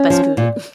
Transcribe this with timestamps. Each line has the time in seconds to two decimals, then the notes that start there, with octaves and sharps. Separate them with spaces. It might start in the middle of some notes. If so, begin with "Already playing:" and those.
Already playing: C#4
0.10 F3
0.37 A#2